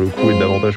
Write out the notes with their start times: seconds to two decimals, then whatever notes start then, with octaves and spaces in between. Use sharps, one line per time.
0.16 G#3 C4 F4 G#4 C5